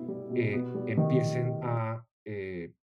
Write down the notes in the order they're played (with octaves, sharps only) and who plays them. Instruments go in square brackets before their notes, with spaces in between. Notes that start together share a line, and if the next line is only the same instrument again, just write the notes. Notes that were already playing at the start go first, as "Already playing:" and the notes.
Already playing: [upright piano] B2 B3 E4
G3
B2
B3
G3
D#3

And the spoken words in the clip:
eh, empiecen a, eh,